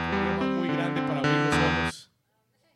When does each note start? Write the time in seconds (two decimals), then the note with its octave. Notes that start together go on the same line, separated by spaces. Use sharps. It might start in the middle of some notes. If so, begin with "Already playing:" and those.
Already playing: E2
0.12 G3
0.41 C4
0.69 D3
0.96 C4
1.24 D3
1.52 E2